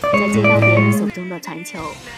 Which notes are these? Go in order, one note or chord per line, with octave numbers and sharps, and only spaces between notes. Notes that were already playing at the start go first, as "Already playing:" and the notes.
D5
G#3 C#5
A2
D5
A2
D5
G#3 C#5